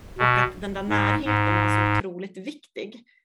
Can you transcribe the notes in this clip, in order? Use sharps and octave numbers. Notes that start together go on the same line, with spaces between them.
B2
G#2
G#2